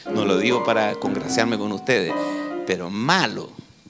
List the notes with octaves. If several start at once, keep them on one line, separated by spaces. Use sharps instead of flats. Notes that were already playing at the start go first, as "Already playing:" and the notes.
F3 G#3 C#4 F4
A#4 D5 B5 C6
C2 C3
F#4
D4 C5 D5 D#5 B5
F4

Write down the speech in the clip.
No lo digo para congraciarme con ustedes, pero malo,